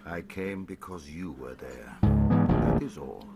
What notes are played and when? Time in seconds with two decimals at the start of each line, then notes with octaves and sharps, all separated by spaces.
2.03 C#2 G#2
2.30 G#2 E3 B3
2.48 D1 A#1 E2